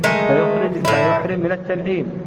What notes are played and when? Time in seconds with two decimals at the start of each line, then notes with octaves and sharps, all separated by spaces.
0.04 D#3 G#3 A3
0.85 A2 E4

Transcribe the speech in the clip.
فيخرج فيحرم من التنعيم.